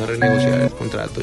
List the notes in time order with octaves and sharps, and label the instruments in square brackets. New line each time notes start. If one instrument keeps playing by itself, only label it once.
[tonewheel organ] C3 B3 C#5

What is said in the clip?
a renegociar el contrato